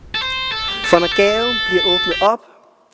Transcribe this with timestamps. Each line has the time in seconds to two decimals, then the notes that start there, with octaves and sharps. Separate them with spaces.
0.15 A4
0.21 C5
0.52 A4
0.68 G4
0.84 A4
0.97 G4
1.11 A4
2.11 G4